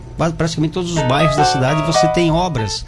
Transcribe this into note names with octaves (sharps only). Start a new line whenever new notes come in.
D#4 A4 B4
D#5 E5 G#5 D#6
F#4 A4 C5 D5
A#4 C#5 D#5 E5
D#5 F#5 B5 D6
A4